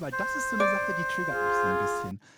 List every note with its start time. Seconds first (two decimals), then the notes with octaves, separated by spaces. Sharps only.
0.12 C5
0.60 D5
1.31 F4 G#4